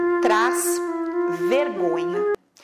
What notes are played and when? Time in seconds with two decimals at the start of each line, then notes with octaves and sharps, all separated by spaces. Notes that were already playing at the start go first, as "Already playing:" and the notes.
Already playing: F4
0.63 F4
0.88 E4
1.13 F4
1.38 F4
1.75 G4
1.79 F4
2.13 G#4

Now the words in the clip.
traz vergonha,